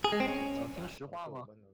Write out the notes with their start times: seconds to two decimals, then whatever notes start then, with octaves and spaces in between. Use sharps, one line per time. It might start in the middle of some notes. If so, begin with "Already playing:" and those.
0.04 G#4
0.12 G#3
0.20 C4
0.28 C#4